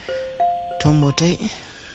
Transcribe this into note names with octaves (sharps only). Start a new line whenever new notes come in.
C5
F5
C5
C6